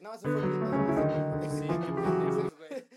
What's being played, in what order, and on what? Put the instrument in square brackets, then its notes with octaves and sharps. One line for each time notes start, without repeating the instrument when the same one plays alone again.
[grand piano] D3 B3
F#3
A3
C#3 C#4
F#3
E4
D3 D#3 D#4
D3
D3
D3
E3 F3 F4
C#3
G4
E3 F#3 F#4
C#3